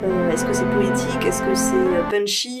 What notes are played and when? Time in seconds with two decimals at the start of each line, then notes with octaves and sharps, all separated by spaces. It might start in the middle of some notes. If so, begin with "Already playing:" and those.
Already playing: C3 F3 A3
0.10 C4
0.30 B3
1.11 C4
1.86 C#4
1.91 D4